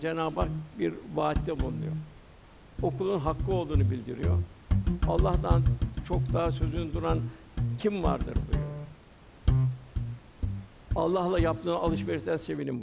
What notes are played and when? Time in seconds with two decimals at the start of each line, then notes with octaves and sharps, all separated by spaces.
0.41 D#3
1.36 D3
1.59 D#3
2.79 C3
3.27 C3
3.39 C3
3.51 A#2
3.74 G2
4.23 F2
4.71 G2
4.87 F3
5.02 D#3
5.19 D3
5.34 D3
5.50 C3
5.66 A#2
5.82 A2
5.97 D3
6.13 C3
6.29 A#2
6.45 C3
6.62 A#2
6.77 A2
6.93 G2
7.09 A#2
7.57 A#2
8.05 F3
8.21 D#3
8.36 D3
8.53 D3
9.48 C3
9.96 A#2
10.43 G2
10.91 A2
11.39 A2
11.87 G2